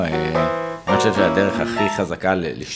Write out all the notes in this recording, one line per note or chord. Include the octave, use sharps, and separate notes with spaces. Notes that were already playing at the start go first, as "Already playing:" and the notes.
F#3
E3 C5 E5 D#6
F#4 A#4 C5 D5 A#5
A#3 C#4 E4
A#2
E5 A5 A#5